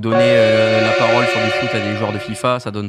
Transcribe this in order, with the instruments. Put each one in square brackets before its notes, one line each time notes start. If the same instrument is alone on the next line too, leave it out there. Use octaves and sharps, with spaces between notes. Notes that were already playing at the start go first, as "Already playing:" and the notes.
[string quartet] F4 F#4 D5 [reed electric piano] C#5 F#5